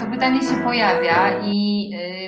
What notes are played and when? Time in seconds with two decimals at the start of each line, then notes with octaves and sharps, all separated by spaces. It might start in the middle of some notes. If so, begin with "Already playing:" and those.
Already playing: C2 C3 F#3
0.13 E4
0.46 F#2 E3 B3
0.78 B4
1.10 A2 F#3 B3 D#4 F#4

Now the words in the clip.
to pytanie się pojawia i